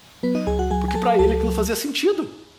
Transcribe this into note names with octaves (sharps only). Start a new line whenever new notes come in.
F#3 B3 B4
D#4 D#5
C#2 G#4 G#5
F#4 F#5
F#3 G#4 G#5
G#5
F#3 A4 A5
C#2 A4 A5
F#3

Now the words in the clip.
Porque para ele aquilo fazia sentido.